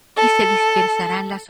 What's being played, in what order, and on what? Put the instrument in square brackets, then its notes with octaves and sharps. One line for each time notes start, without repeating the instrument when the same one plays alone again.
[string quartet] A4